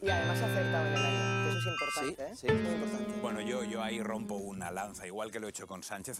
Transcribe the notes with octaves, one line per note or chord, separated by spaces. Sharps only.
F#2 G3 C4 G6
A#2
E6 D#7 F7
D6 C7
F#2 G#3 A3 A4 E6